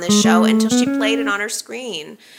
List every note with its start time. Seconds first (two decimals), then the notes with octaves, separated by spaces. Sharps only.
0.09 G#3
0.24 A3
0.71 B3
0.87 C#4